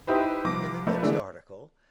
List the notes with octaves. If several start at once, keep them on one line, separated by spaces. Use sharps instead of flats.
D#4 E4 G4 B4 C5
C2 F3 D6 A#6
F3 A3 A#3 B4 D5
D3 E3 G#3 A3 D4